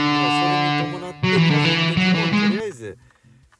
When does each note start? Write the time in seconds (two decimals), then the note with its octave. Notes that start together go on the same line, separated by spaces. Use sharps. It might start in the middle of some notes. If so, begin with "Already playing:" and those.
Already playing: D3
1.23 F#3
1.37 E3
1.50 D3
1.65 E3
1.97 F#3
2.14 E3
2.33 G#3